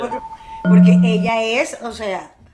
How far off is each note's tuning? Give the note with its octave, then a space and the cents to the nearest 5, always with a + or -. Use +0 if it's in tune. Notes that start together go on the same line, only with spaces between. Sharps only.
A5 +25
F3 +35